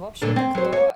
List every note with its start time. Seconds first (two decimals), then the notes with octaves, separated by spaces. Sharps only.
0.22 A#2 D3 D4
0.36 C4
0.55 F#3 C5
0.73 C#5